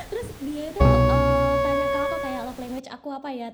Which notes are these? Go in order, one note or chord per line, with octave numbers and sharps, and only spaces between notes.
C2 B2 C#5